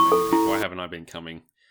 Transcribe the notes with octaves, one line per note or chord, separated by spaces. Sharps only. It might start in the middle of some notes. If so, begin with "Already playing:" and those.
Already playing: E4 C#6
A4
E4